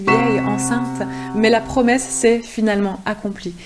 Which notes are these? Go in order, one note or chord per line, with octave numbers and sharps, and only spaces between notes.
C3 F#4 C#6 B6 E7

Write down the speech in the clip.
vieille, enceinte, mais la promesse s'est finalement accomplie.